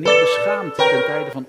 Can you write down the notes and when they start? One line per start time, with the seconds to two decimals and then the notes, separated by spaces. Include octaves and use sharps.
0.05 A4 B4 D5 A6
0.79 A#4 B4 C#5 G5